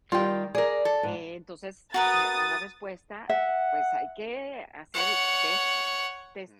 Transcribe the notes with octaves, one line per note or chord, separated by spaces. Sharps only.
D#3 G3 F4 G5
G#4 A#4 D5
A4
G#2
F#4 A#4 B4 D#6 A6
E5 F#5
C#5 F#5